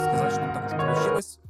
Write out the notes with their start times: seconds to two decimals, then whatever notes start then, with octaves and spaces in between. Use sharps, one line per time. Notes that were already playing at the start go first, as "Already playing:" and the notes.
Already playing: D#3 F#4 A#4
0.13 G#2
0.42 G#2
0.71 D#3 D#5
0.79 C#5
0.88 B4
0.96 G#3 A#4 C#5